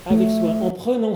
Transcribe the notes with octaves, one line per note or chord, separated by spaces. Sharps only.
A3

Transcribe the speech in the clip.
avec soin, en prenant